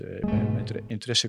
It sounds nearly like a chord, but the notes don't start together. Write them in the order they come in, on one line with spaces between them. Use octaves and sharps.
G#3 A3 G#2 B2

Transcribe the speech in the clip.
eh, mijn inter- interesse